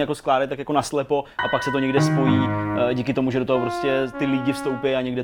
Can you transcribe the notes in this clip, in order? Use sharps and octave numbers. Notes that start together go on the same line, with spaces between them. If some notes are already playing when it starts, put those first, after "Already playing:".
B5 F#6 A#6
D#3
G#2
F4
C#4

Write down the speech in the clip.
jako skládají tak jako naslepo a pak se to někde spojí díky tomu, že do toho prostě ty lidi vstoupí a někde